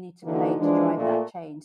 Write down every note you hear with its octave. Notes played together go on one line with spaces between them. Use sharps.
D3 E3 A#3 D#4 F#4
E3 F3 G#3 D4
A#2 A3